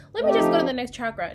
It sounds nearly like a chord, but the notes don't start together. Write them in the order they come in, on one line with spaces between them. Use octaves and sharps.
A3 C4 G4 D#4 F3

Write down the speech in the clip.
Let me just go to the next chakra.